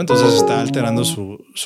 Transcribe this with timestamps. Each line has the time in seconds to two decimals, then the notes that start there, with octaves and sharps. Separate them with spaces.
0.09 C#3 B4
0.23 C#4 A#4
0.38 F#3 G#4
0.53 C#3
0.67 C#3
0.82 C#4
0.95 E3